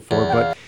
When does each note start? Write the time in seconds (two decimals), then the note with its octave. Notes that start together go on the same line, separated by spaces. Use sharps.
0.11 E2
0.29 G5
0.33 F5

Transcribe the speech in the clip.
for. But